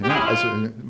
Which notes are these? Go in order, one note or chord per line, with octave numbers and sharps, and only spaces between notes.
G4
G#3
E4
C#4
F4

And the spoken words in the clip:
Ne? Also äh,